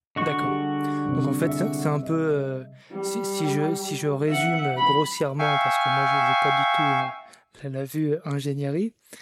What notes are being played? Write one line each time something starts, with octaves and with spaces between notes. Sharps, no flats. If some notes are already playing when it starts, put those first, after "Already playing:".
D3 F#4 D#5 C#6
G3 G4 G#4
C3 G3
G#4 E5
D#5
G3
E5 F#5
B5
E5 F5 G5 G#5 C#6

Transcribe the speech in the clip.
D'accord. Donc en fait, c'est un peu euh, si, si, je si je résume grossièrement parce que moi j'ai pas du tout la, vue ingénierie,